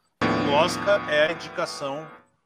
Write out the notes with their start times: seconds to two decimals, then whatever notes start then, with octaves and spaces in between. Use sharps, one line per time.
0.21 D#2 A2 F3 B3 D4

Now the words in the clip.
do Oscar é a indicação